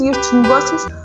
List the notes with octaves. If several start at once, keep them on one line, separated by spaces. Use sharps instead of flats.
G4 B4
G4 B4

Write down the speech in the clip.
e estes negócios